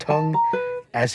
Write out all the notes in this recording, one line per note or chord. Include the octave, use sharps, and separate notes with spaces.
A5
A#5
B4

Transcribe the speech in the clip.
tongue as